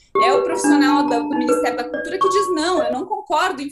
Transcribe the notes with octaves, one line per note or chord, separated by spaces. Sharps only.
G4
B4
F4
D4
A5
A#5
D#4
B4
D5
C#6
D#5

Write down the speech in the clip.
É o profissional do, do Ministério da Cultura que diz não, eu não concordo em